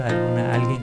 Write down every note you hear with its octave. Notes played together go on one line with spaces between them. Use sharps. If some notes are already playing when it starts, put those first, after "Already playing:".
F3 D#4
C4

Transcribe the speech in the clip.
alguna alguien